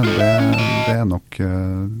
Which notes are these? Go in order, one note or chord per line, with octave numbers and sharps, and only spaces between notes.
F4 A4
E5
C#4
D#5 A5